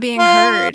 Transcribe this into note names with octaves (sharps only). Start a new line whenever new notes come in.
F4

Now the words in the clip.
being heard